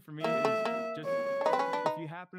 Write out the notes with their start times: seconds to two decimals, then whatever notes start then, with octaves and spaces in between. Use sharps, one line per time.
0.24 A#3 E5
0.45 A3
0.65 A#3
1.05 C#5
1.41 D4
1.46 D#4 B4
1.53 C4
1.59 C#4
1.73 D4
1.86 D#4